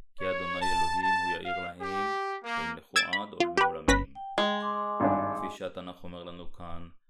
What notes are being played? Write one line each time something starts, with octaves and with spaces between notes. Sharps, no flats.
C#5
A5
A5
F5
G4
A#3
E6 G#6 A6 D7 E7
B5
F4
G4 B4
G1 C#4 B4 A#6 B6
G5
G#3 G5
G#5 C6 D6
G#1 G2 D4